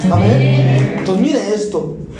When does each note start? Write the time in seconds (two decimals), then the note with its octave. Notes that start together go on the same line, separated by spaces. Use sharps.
0.04 F#3
0.14 G#2
0.24 A2
0.34 C3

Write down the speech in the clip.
Amén. Entonces mire esto.